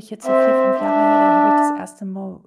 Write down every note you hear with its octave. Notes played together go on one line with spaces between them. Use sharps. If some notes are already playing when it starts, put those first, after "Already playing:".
C4 E5
D4 E5